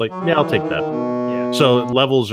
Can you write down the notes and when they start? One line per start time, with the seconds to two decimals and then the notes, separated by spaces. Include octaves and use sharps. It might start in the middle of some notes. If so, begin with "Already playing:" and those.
0.10 F#3
0.20 G3
0.30 F#3
0.40 E3
0.49 D#3
0.63 E3
0.76 D#3
0.90 B2
1.70 B2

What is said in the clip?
like, yeah, I'll take that. Yeah. So levels